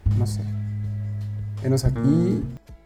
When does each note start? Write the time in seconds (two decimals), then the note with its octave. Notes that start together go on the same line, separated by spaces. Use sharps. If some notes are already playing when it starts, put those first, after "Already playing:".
0.06 G#2
1.85 C3
1.95 A#2
2.41 C3